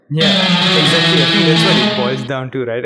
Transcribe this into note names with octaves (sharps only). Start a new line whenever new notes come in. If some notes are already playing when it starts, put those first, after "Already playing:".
G3
F#3
F3
F#3
D#3
E3
E3
A3
G#3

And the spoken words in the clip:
Yeah, exactly. I think that's what it boils down to, right?